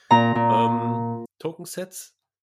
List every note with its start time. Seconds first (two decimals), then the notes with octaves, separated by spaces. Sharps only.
0.11 A#2 A#5
0.35 A#2